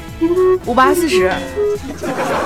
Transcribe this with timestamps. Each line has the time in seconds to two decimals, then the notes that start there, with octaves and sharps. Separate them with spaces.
0.21 E4
0.28 F4
0.35 F#4
0.84 F#4
0.95 F4
1.11 F#4
1.56 G#4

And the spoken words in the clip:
五八四十。